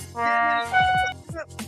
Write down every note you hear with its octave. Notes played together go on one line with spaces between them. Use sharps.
A#3
F#5